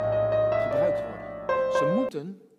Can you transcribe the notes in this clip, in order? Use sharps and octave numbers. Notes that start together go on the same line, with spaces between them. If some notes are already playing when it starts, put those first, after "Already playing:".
Already playing: A#1 A2 D#5
D#5
D#5
E5
D5
C5
C5